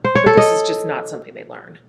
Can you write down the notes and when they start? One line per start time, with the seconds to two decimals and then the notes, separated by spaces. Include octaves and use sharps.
0.05 C5
0.15 C#5
0.26 A4
0.37 D#5